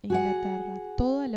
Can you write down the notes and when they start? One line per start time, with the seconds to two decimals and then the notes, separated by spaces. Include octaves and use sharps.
0.10 F#4 G#4 F#5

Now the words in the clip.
e Inglaterra, toda la